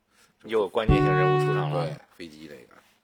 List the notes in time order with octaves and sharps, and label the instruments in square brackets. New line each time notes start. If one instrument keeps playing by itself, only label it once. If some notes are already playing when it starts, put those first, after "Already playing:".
[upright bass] D3 [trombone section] F#4